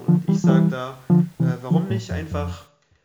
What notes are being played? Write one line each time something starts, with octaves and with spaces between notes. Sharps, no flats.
D3 F3
E3 G3
F3
E3 G3
D3 F3
C3 E3
D3 F3
A2
F2
F2